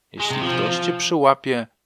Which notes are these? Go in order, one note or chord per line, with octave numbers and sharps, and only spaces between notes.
G#3
C3
F3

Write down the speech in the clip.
Jeśli ktoś cię przyłapie,